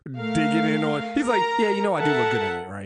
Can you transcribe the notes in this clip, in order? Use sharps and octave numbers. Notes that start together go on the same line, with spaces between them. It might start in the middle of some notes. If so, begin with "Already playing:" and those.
A3 A#4 F5
A#4 A#5
A4 A#4 E5 F#5 A5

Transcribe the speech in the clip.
digging in on. He's like, yeah, you know, I do look good in it, right?